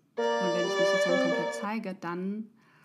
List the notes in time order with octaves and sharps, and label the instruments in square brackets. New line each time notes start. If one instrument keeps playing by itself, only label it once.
[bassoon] A#3 [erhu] D5
[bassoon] G3
C4
A#3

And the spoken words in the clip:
Und wenn ich mich sozusagen komplett zeige, dann